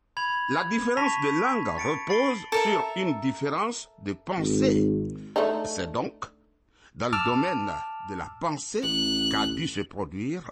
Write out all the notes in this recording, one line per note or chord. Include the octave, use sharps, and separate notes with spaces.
B5 G#6 F7 F#7
A5 C#6 A#6 B6 D#7 F7
A6 C#7 D7
B5 A6 C7 D7 G7
A4 A#4 E5
G#1
A3 D4 D#4
A5 D6 E6 F6
A1 F#6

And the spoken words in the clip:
La différence de langue repose sur une différence de pensée. C'est donc dans le domaine de la pensée qu'a dû se produire